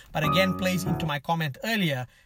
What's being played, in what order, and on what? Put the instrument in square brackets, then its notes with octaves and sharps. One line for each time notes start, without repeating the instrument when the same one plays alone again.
[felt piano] F#2 [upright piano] D6 D#6
[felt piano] D2 A2